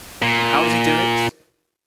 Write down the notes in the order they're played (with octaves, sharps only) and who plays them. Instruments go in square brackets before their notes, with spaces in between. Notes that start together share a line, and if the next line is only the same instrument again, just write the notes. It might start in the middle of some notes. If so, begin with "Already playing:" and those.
[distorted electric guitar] A#2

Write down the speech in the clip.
How does he do it?